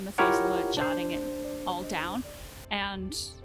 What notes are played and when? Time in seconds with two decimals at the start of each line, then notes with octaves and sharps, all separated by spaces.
0.18 E4 F4 G4 A#4 C#5 F#5
0.77 D4 C5